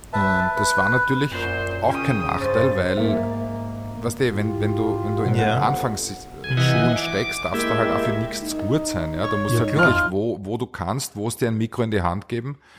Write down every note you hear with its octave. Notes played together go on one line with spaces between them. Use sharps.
B4 E5 A5
B4
F#2 A#2 C5
C#3 C#4 G5 D#6
G2 C5 A6
G#2 B2 A#3 E5
G#2 E4 F4 G4
G1 F2 F#5
G#5
E3 D#5 E5 F#5 G#5
D6
G#3 A#3 E4 G4 E5
D#4
C#5
D#4
F4 F6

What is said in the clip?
Und das war natürlich auch kein Nachteil, weil weißt du, wenn, wenn du, wenn du in Ja. den Anfangsschuhen steckst, darfst du halt auch für nichts gut sein, ja. Du musst Ja, halt klar. wirklich, wo, wo du kannst, wo es dir ein Mikro in die Hand geben,